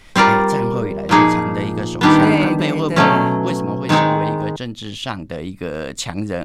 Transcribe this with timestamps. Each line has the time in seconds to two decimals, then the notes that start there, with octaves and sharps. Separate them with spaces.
0.16 G3 C4 F4 A#4 D5
1.09 A#2 F3 A#3 D#4 G#4
2.01 D#3 G3 B3 D4 G4
2.96 B2 F#3 A3 C#4
3.89 D#3 G#3 C4 D#4